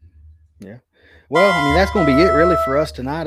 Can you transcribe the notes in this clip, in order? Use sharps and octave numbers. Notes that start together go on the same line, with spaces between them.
F5 B5 C6
E5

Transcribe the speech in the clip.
Yeah. Well, I mean that's going to be it really for us tonight.